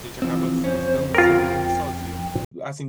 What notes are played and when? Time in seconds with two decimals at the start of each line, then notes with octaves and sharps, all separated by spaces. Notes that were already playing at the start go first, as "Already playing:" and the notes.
0.22 E3 F3 C4
0.64 F2 C#4 C5
1.15 F4 A#4 G5